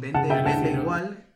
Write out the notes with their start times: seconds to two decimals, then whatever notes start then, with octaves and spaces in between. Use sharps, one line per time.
0.14 C#3 F#5 A5
0.29 C#3 E5 G5
0.45 D2 F#5 A5
0.61 C#3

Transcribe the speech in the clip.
Vende, Me vende refiero- igual.